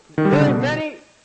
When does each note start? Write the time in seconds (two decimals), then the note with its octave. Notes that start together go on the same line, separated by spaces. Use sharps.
0.18 D#3
0.25 G3
0.32 D3
0.40 C#3
0.47 B2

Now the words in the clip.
very many